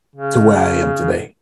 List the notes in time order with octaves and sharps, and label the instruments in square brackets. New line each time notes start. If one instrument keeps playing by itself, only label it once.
[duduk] C#3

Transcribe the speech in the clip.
to where I am today.